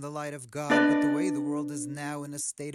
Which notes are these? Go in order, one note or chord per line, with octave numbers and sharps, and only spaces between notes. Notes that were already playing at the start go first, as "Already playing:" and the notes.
D4 B4 D5 D#5